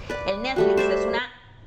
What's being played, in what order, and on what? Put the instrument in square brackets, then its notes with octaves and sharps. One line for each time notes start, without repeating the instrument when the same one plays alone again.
[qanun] B4 D5
G3 A3 F#4
C5 D5 E5